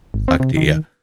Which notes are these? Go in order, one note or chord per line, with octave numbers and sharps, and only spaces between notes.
G#1
C4
C3
D#3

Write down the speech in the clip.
sagte er,